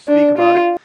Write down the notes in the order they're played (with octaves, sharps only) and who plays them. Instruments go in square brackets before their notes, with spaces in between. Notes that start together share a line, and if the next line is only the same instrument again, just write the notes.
[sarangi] D4
F4